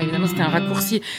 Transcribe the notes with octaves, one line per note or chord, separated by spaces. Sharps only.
E3
F#3
F3
C#3
G3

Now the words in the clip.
Évidemment, c'était un raccourci